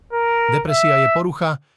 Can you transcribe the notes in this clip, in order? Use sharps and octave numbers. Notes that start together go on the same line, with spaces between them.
A#4
E5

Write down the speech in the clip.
Depresia je porucha,